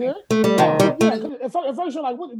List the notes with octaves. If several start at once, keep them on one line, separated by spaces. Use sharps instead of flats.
A3
G3
D2 C3 D#3 F3
G3
A3